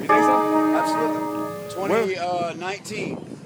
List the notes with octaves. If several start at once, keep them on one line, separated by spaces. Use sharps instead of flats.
D#4 G#4 D5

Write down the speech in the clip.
You think so? Absolutely. 2019 uh,